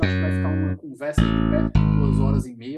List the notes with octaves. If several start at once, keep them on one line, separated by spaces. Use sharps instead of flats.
F#2
A1
G#1